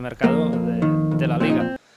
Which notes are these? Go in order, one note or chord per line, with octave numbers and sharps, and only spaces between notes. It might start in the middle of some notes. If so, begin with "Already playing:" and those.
F2 A#3
F2
D#3
F2
A#2 C4
D#4
C4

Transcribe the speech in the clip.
mercado de, de la liga.